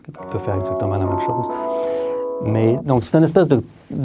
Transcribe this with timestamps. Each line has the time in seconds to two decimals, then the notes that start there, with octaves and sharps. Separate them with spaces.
0.16 F#2 F#3 F5 F#5
0.52 C#4 E5 C6
1.03 D#4 F4 A4
1.49 B3 E4 G#4
1.93 C#5
2.45 A2 G3 G#3